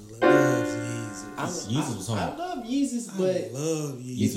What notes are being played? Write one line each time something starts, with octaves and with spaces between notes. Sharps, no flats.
D4 F4 F#4 C5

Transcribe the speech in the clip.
loves Yeezus. I'm, Yeezus was I, I hard. love Yeezus, I but love Yeezus Yeezus.